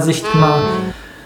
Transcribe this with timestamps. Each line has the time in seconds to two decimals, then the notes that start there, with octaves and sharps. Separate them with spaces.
0.24 A3
0.40 D3
0.62 G#2 F#3